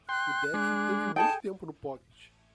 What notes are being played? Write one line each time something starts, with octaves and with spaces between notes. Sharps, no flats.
G5 C6 F#6
G#3 D4
D#4 G#4 A4 G5 A5